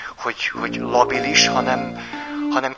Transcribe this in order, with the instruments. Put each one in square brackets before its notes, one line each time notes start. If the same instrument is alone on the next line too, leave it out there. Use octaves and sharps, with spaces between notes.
[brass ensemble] A#1
[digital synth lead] F5
D4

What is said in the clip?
hogy, hogy labilis, hanem, hanem